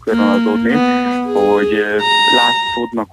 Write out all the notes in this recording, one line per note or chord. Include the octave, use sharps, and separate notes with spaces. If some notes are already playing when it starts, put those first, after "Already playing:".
A#3
B3
G#4
A#5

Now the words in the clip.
körvonalazódni, hogy látszódnak